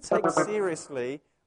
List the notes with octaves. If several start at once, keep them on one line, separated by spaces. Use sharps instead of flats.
F3 G3
E3 F#3
D#3 F3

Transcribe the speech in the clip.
take seriously